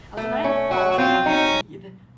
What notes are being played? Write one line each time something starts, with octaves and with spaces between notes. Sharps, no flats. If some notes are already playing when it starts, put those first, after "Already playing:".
A3
C#4
F#3 F#4
F#4
C4 F4
C#4 D#4